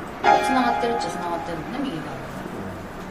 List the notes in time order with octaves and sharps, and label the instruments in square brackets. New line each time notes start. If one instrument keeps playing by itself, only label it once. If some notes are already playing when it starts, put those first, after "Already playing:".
[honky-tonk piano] F#4 G#4 D#5 F5 G5 G#5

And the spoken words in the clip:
これ繋がってるっちゃ繋がってるのね右側。